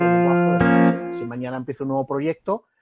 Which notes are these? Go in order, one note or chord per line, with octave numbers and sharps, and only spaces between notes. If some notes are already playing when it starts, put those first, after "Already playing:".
Already playing: F3 F4
F3 A#3 C#4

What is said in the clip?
del lenguaje o de lo que sea. Si mañana empiezo un nuevo proyecto,